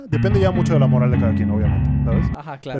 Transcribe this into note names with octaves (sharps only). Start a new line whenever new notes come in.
A#2
E1 F#2
C#3 A3
F#2 G#3 C#4
C#2 B2
A1 G3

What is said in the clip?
Depende ya mucho de la moral de cada quien, obviamente, ¿sabes? Ajá, claro.